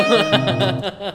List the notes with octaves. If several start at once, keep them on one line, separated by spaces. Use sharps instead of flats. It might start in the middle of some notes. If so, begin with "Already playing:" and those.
Already playing: D#5
D#3
C3
A#2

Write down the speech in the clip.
Ok,